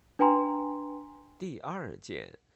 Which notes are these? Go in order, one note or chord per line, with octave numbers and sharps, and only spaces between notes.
D4 B4 G5 G#5 A#5 C6